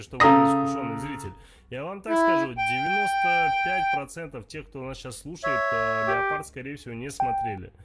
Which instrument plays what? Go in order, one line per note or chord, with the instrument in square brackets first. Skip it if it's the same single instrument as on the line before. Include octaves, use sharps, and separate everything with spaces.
[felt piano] C#3 A4 A#5 D#6 A#6
[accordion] E4
G5
[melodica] C#5 E5
[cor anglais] G4
[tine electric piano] G5